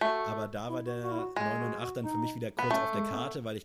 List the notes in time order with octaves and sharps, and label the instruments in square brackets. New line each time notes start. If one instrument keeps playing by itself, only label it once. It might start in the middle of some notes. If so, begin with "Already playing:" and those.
[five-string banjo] A3 [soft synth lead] F#4
[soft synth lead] E4
F#4
F#4
E4
F#4
[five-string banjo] G#3
[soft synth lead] F#4
F#4
D#4
[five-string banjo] B3
[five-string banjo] A3 [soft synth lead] C#4
[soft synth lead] G#3
C#4
B3